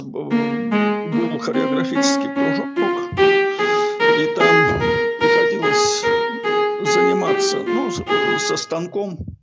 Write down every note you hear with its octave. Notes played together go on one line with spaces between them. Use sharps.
A#3
G#3
A#3
C4
C#4
C#4
F4
G4
G#4
A#4
G#4
A#4
A#4
G#4
A#4
G#4
G#4
G4
F4
G#4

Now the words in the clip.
был хореографический кружок, и там приходилось заниматься ну, со станком,